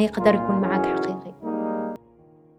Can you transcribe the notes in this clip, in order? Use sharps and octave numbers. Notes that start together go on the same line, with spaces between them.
G#1 A#2 F4
B1 F#2 E3 C#4 F#4 G#4
G3 G#3 A#3 D#4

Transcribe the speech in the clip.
يقدر يكون معك حقيقي.